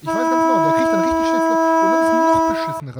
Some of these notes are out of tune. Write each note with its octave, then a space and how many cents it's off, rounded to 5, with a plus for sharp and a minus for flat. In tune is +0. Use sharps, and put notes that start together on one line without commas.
E4 -20